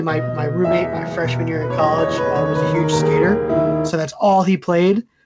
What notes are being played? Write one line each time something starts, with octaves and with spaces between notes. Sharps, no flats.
B2 D#5
B2
E2 E5
E2
B2
B2
B4
C#5
E2 D#5
C#5
E2
B4
D#3 C#5
B4
D#3
A#4
D#2 A#4
G#4
A#4
D#2
D#3 E4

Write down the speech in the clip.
My my roommate, my freshman year in college, uh, was a huge skater, so that's all he played.